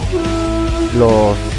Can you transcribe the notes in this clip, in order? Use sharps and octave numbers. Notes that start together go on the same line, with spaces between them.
F#4
E4
E4